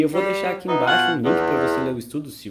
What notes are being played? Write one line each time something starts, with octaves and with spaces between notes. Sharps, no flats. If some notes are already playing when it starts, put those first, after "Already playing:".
G3
E3 B3 D#4
B2 F4 F#5
E2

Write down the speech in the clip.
eu vou deixar aqui embaixo um link para você ler o estudo, se